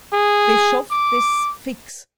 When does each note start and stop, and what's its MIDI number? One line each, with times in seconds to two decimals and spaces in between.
0.13 0.80 68
0.91 1.52 86